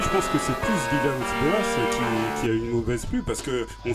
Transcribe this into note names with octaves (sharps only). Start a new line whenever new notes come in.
F2 F#3 G#3 G4 G#4 E5
A#2 D#4 E4 C#5
G3 A#3
D2 D3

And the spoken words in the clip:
Je pense que c'est plus Villas-Boas qui, qui a une mauvaise pub parce que on